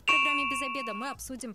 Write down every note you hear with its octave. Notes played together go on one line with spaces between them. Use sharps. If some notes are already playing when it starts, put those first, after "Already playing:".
C#6 D7 E7 F7